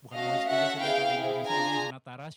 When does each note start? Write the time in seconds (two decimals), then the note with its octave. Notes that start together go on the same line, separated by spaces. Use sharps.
0.14 A3 C#4 F#4 D#5 F5
0.47 C#4 F#4 A4 E5 F#5
0.80 B3 E4 G#4 F5 G5
1.14 C4 E4 G#4
1.47 D4 F4 G#4 G#5 A#5